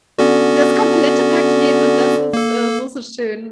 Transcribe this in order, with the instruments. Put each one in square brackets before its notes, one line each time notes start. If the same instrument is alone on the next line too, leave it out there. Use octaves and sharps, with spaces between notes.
[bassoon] D3 [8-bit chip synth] B3 C#4 F#4
[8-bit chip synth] A#3 A4